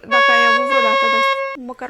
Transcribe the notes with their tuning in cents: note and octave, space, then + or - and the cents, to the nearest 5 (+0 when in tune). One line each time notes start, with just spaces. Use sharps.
C#5 +5
C#5 -30